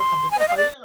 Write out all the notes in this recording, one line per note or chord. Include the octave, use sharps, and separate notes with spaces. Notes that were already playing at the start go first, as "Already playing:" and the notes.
Already playing: C6
G#5
D#5
F5
D5